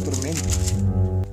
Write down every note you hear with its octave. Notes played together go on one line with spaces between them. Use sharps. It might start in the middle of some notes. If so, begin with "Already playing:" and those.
Already playing: F#2
F#2
F#2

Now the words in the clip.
tormento.